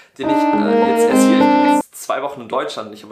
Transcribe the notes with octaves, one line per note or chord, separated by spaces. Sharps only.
D4 D#4
G#3
A#3
A#4
G#3 C4
C4 D4